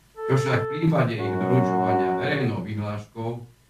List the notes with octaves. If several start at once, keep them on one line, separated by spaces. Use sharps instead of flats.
A4
F#2 F#3 F#4